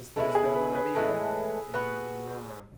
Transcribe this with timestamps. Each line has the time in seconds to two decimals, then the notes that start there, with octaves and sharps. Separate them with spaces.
0.16 B2 G#3 B3 E4 A4
0.35 G#4
0.55 B4
0.75 B4
0.95 A2 E3 G#3 B3 A4
1.74 B3 F#4 B4